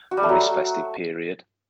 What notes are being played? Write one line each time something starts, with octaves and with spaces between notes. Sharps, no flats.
F#4
G3
A3
F#3